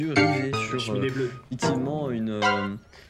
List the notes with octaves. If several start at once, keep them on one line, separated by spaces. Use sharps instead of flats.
G#2 D4 G4 F5 C7 C#7
A2 D#6
G2 A#2 E3 A#3
C5 F#5 B5 C6 F6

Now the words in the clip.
yeux rivés sur euh, bleue. effectivement une... euh,